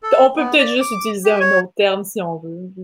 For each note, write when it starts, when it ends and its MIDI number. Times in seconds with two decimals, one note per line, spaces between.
0.03 0.26 69
0.37 0.54 59
0.59 0.74 74
0.81 1.11 86
1.24 1.39 67
1.40 1.60 73